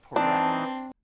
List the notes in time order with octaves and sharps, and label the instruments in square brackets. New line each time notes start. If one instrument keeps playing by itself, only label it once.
[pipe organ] E3 D#4 [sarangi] C4 [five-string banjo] D4 [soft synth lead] A5